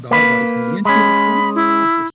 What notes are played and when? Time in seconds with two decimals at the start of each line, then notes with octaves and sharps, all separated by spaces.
0.11 A#3 B4
0.85 G#3 C#4 B5
1.55 E4